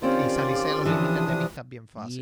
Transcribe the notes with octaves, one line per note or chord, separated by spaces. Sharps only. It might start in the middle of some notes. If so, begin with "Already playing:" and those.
D#3 C4 C#4 F4 G4 D5
C3 E3 F3 D4 D#6